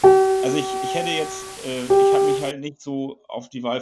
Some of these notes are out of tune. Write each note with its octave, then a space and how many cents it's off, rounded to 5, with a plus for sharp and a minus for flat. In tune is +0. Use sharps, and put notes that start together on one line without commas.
G4 -45
G4 +5